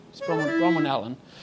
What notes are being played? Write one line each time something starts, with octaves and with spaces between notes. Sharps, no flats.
C#5
A4
D5
E4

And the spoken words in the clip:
Bronwyn, Bronwyn Allen,